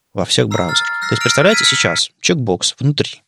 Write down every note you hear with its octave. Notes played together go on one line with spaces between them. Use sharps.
A#5 E6 C7
F6 A6
E6 F#6 A#6 C7
E6 F6 A#6 C7 D7 F7
E6 G#6 B6 D#7
C#7